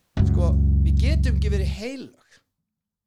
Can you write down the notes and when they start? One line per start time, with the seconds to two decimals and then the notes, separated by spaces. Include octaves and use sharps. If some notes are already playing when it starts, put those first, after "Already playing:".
0.17 C#2 F#2